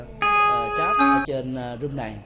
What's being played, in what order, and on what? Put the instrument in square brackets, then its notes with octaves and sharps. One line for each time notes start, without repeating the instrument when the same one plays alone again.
[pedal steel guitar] G#4
[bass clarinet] C#4 [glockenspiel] G#5 E6 G6